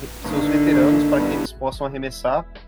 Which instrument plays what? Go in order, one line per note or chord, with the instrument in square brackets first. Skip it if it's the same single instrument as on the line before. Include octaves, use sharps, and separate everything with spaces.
[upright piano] G1 G2 D#3 [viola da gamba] D3
[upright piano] G1 G2 D#3
G2 E3 G3 B3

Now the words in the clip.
seus veteranos para que eles possam arremessar